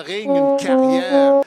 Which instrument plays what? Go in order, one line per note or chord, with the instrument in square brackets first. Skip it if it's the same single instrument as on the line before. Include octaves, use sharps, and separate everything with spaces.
[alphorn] C#4
C4
C#4